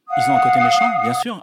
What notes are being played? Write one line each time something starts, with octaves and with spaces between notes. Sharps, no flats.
F5 F#5 D#6